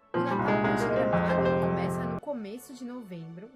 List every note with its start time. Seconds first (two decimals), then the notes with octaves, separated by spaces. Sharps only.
0.14 A#2 F3
0.31 G3
0.39 C2
0.48 G#3
0.64 C2 G#3
0.80 A#3
0.89 G#3
0.96 C4
1.13 F2
1.29 C5
1.38 C3
1.45 C5
1.63 F2
1.87 F2